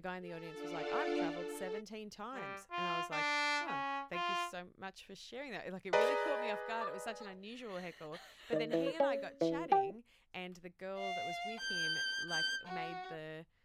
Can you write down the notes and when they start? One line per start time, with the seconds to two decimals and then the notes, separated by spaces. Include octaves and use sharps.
0.18 A4
0.52 D4 F4 A4 D5 F5 F#5
1.27 A4
2.34 G3
2.71 F4
3.13 D4
3.67 C#4
4.14 F4
5.93 G#4 B4 D5 D#5 G#5 A#5
8.53 D#3
8.73 E3
9.00 C#4
9.41 E3
9.72 G4
10.98 F5
11.60 G6
12.30 G6
12.67 F#4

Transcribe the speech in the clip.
guy in the audience was like, I've traveled 17 times. And I was like, oh, thank you so much for sharing that. Like, it really caught me off guard. It was such an unusual heckle. But then he and I got chatting, and the girl that was with him, like, made the,